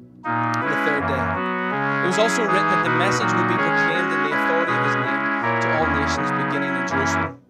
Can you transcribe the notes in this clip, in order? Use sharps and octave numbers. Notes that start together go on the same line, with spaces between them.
A#2 A#3 D#4
G#3 C#4 E4 B4
F#2 E3 A#3
F#3 B3 F#4
C#3 G#3 C#4
F#3 C#4 E4 G#4
E3 G#3 D#4 G#4
B2 A#3 D#4 F#4 B4
A#2 F#3 A#3 D#4 F#4
D#3 G#3 C#4 G#4 C#5
G#3 C#4 F#4
G#3 C#4 E4 B4
B2 G#3 C#4 G#4 B4
G#3 C#4 E4
A#2 A#3 E4 A#4 C#5
E2 D#3 A#3 C#4 E4
C#3 F#3 B3 D#4
F#3 C#4 E4
F#2 E3 A#3 C#4 E4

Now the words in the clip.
on the third day. It was also written that the message would be proclaimed in the authority of his name to all nations, beginning in Jerusalem.